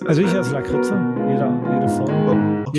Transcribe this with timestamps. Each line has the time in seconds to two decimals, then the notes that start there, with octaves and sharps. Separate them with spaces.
0.01 F#3
0.24 B3 F#4 A#4
0.47 F#3
0.70 B3 F#4 A#4
0.93 B2
1.16 G#3 B3 F4
1.40 B2
1.62 G#3 B3 F4
1.86 G#2
2.09 D#3 G#3
2.32 G#2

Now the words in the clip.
Also ich esse Lakritze, jede, jede Form. Oh, okay.